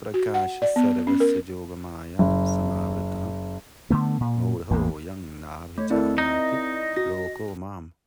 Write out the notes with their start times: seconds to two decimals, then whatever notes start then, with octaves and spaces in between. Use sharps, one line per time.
0.14 F#4
0.34 F#5
0.62 D5
0.76 B3
1.07 C#4
1.20 A#4
2.19 F#1
3.90 D3 A3 B3
4.21 A#2
4.70 A1 E2 G#2 A#3
5.78 A3 C#5
5.90 C4 E4 A4 A#4 D5
6.18 D#4 D#5
6.96 F#4 A#6